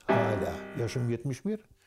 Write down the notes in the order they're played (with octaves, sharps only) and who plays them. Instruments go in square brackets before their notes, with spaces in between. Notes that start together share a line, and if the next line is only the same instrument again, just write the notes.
[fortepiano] G#1 G3 E5 G#5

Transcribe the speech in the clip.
Hala. Yaşım 71.